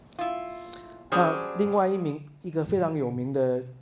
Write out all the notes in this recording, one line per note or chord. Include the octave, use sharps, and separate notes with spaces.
E4 F4
F#3 G3 C#4 D4 G#4 C5